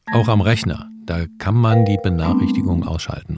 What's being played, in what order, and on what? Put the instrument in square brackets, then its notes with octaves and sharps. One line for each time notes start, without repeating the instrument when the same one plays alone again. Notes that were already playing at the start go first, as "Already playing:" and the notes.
[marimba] A3 A5 G#6 A#6
A#4 B4 F5 G5
G3 A3 B3 C4 D4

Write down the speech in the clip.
Auch am Rechner. Da kann man die Benachrichtigung ausschalten.